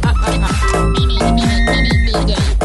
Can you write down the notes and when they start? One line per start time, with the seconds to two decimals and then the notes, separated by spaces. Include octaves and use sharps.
0.15 E6
0.62 G#2 G4 D6
1.17 A#3 F5
1.49 A#6 C7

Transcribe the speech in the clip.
Mini, mini, mini DJ.